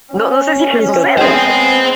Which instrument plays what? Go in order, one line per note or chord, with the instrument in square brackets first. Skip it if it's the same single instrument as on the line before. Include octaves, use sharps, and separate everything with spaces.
[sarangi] C#4
[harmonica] G#3 B3 G#4 [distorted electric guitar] C5 G5